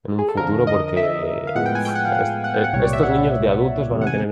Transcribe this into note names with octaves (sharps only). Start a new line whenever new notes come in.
G#4
A4
F2 D3 F3 A#4
D#5
D#5
E5
F5
A2 F3 G#3 B3 F#5
G5
G#5
G5
F#5
F5
F#5
F#5
G5
F#5
C2 A#2 G3 C#5
D5
E5
F#5
E2 C3 D#3
F#5
G#5